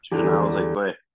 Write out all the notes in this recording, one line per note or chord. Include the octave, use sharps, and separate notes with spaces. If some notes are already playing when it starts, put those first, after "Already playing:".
E2 D3 G3 D4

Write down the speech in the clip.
Čiže naozaj to je